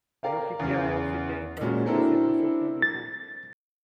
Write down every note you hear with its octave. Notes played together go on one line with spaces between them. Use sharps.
A#4 D5 F5 G5
E2 C#3
A#2 G#3 C#4 F#4
C4 D4 E4 A4 A#4 C5
A6